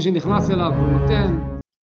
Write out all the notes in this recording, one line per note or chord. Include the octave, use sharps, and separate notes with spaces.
F1 A#1 E2 C#3 E3 G#3
F1 C2 C#3 C#4